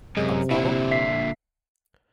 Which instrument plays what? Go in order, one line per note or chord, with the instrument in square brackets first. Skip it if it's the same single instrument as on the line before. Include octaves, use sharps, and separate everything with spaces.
[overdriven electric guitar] F#2 [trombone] C3 [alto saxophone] G#3
[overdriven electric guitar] A#2 D3 [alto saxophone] E4
[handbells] E5 B6 C7